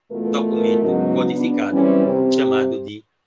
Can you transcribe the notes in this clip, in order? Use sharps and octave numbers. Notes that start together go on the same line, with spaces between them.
B2 E3 A3 F4 A#4
G#2 C#3 F#3 B3 D#4 F#4
B3 D4
F#2 E3 G3 C4 C#4
C3 C4 G4